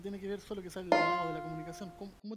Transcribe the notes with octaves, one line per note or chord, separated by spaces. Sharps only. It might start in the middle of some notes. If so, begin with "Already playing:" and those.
F4